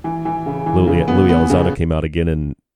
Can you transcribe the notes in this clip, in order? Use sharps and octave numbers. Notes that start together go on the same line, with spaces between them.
E3
E3
C#3
E3
C#3
B3
B3
C#3